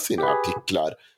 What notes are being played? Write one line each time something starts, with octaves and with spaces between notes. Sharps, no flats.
G4 G#4 B4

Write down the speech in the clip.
sina artiklar.